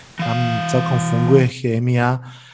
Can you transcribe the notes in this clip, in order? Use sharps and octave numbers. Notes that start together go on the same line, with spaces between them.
E3 F5